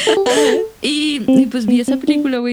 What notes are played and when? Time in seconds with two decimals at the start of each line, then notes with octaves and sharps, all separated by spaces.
0.07 A4
0.17 G4
0.27 B4
0.37 A4
1.28 C4
1.68 B3
1.88 C4
2.08 D4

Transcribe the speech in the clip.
y, y pues vi esa película, güey.